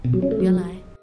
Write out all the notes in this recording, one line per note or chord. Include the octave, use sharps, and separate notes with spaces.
B2
F#3
C#4
A3
F#3